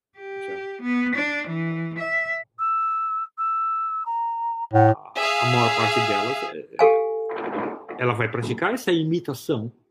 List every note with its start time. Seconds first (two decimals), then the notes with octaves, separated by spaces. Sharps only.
0.18 G4
0.82 B3
1.15 D4
1.47 E3
1.99 E5
2.59 E6
3.38 E6
4.05 A#5
4.73 A2 F#5
5.18 G#4 E5 F5
6.79 G4 A4 F5 G#5